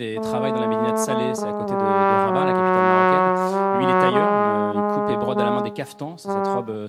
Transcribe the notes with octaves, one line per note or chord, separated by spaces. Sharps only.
A3
A3
G#3
G3
F#3
G3
F#3
G#3
G#3
G#3
G3